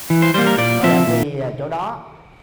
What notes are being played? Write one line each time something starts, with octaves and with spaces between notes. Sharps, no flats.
E3
C5
G3 A#3 C5
A#4
A#2 D5
F3 C4 E5
A#2